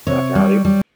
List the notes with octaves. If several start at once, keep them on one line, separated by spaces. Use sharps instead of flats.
C3 C#5
G3
G3